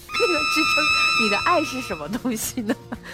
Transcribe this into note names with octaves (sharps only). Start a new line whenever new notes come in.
D#6 E6